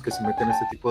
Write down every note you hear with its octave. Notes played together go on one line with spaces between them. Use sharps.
F#5
G5
G#5
G5 A5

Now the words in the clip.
que se meten en este tipo